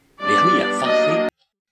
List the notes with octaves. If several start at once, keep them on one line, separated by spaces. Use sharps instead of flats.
G3 B3 D4 D5
F#3 A#3 D4 D#5